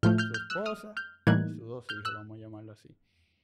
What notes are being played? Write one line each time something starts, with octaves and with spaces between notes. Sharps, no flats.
A2 F3 A3 F6 G6
F6 G6
F6 G6
E6 F#6
D#6 F6
F6 G6
A2 E3 G3 A#3 D#4 F#6 G#6
F6 G6
E6 F#6